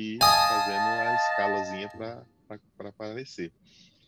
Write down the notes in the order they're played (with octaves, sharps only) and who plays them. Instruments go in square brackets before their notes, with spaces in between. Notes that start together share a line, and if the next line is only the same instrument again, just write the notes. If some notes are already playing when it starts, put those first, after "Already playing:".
[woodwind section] D#5 F5 A5 [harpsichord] G#5 D#6